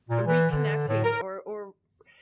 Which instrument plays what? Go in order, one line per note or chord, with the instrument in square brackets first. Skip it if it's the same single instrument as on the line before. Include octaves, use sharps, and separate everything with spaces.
[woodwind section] A#2
E3
D3
A2
A#4